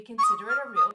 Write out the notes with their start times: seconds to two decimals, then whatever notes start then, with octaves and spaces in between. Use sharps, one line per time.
0.18 C#6
0.23 D#6
0.49 F6
0.76 D#6